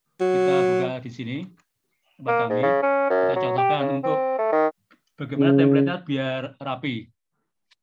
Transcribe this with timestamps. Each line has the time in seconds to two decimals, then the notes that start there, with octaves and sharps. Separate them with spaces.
0.20 F#3
2.28 A#3
2.50 G#2
2.63 C#3
2.82 C#4
3.10 F#2
3.36 F#3
3.58 G4
3.79 C#3
4.04 C4
4.39 A3
4.52 D#3
5.37 C#3